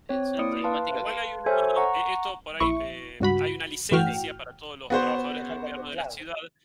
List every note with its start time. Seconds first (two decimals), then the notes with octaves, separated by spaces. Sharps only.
0.09 C4 C#5
0.39 A#3 E4 D5 D#6 C#7 D7
0.64 B4 F5 A5 C6
1.46 A4 C5 C#5 E5 G#5
1.76 F#5 A#5 C#6
2.60 A#1 E4 C#6
3.20 C#2 G2 F#4 B5
3.91 G1 A2 E3 F#4 G5 F6
4.90 B3 F#4 C5